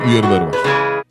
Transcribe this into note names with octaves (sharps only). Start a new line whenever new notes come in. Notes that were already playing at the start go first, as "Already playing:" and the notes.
Already playing: C#3 E3 G#3
F#4
B4
C#3 E3 G#3 G#4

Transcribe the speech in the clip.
uyarıları var.